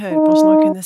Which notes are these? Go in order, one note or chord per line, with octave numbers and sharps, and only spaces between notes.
D#4